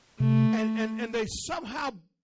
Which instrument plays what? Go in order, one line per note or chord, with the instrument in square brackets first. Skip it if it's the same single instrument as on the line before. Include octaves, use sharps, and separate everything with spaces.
[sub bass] C3 [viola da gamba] A3